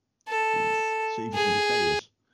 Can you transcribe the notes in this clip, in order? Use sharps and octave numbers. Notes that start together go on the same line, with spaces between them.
A4
G#4